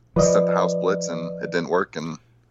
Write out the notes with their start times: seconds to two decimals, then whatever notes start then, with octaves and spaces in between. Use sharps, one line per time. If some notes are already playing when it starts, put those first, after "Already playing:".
0.16 F3 B4 D5 D#5